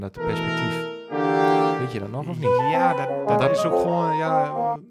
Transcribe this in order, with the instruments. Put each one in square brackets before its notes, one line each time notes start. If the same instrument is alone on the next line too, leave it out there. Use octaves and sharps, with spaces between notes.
[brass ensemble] B2 E3 A3 A4 A#4
D3 E3 A#3 F#4 G4
[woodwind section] B4
A5
C4
B4
C#3
G#3
C#5
D#5
F2
A#5
C4
A#3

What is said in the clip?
dat perspectief? Weet je dat nog of niet? Ja, dat, dat, dat- is ook gewoon ja, eh,